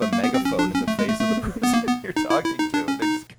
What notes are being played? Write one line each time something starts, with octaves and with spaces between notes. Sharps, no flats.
A3
A#3
B3
C4
C#4
D4
C#4
A3
G#3
A3
A3
B3
A#3
B3
D#4
E4
E4
D#4
D4
C#4
D#4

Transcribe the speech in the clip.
a megaphone in the face of the person you're talking to and they just